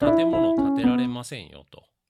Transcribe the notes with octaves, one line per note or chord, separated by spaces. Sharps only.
D4
E4
E4
C#4
B3